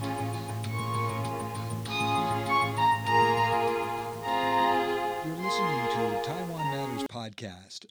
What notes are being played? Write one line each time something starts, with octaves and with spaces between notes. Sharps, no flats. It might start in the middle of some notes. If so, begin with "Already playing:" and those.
Already playing: C#4 F4 G#4
A#3 C#4 F4 G#4 C#6
C#4 F4 G#4 D#6
C#6
A#5
A#3 F4 G#4 A#5
C4 F4 G#4 A#5
A#3 F4 G#4 C6
C#4 G#4 A#5